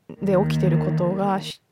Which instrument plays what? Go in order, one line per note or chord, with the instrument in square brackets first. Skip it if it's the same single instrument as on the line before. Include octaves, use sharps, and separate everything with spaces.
[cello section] D#2 D#3